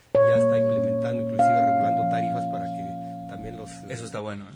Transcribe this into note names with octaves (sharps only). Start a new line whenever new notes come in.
A#2 C#5
A#3
A#2
C#4
A#2
A#3
C#4 F5
C#4
F3
F3